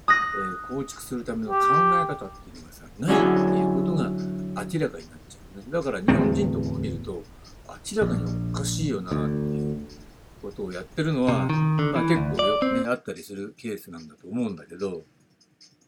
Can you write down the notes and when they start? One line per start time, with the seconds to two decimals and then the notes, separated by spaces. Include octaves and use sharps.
0.08 D#6 F#6 A#6
1.48 G4
3.08 D3 F#3 C#4 E4 G#4
6.08 D1 E2 A3 C4
8.02 A#1
9.11 D2
11.29 C3
11.50 D#3
11.79 D3
11.96 E3
12.16 D2
12.39 D5
12.62 C4